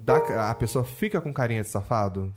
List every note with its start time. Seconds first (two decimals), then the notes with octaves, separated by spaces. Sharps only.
0.09 G#4 A#4 D5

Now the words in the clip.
Dá- a pessoa fica com carinha de safado?